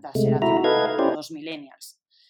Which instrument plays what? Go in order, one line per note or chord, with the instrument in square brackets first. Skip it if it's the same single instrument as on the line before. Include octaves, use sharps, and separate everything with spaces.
[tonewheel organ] C3 G#3 A3
E4 F#4 E5 A#5
A4 B4 D#5 F5 G#6
C#4 E4 G4 C5 D5